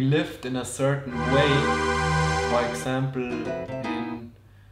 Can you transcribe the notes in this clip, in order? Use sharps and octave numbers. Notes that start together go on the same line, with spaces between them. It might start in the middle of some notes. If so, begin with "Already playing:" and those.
D#2 G4 B4 G5 C6
E3 D#4 F4
F2 F#4 B4 E5
C3 E5
B3 D#4 E4 F5 G#5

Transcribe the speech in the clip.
lived in a certain way for example in